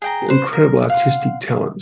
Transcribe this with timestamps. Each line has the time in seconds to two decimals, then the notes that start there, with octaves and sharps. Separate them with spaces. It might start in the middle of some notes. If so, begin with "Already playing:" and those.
0.02 G#4 G5 A#5
0.28 B4 C5
0.53 A#4
0.90 F5 F#5 C6